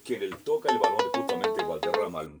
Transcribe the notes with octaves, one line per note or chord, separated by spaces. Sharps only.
A4
A4
B4
C#4
B3
A3
G#3
G#3
A3